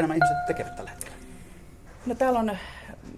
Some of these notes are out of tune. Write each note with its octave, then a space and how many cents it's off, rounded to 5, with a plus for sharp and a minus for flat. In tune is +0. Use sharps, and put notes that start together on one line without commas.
F5 +30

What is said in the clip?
nämä ihmiset tekevät tällä hetkellä? No täällä on,